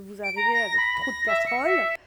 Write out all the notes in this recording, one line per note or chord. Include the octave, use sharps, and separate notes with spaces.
D7
A#5
A#6
B5
A#6
E5
C#7
E5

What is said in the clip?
vous arriverez avec trop de casseroles,